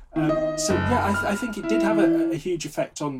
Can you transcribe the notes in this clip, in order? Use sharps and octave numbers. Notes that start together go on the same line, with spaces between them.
D#3
D#5
F#1
B5
F6
E4
E3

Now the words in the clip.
Um, so yeah, I, th- I, think it did have a, a huge effect on